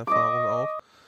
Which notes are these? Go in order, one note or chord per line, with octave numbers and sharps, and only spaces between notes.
D#5 C#6 D6